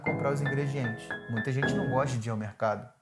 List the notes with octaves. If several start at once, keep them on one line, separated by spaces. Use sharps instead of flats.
A1 G#2 E3 G#3 C7
A6
A6
G#6
A6
E2 C3 E3 G#3 C#4 G#6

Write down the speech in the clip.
comprar os ingredientes. Muita gente não gosta de ir ao mercado.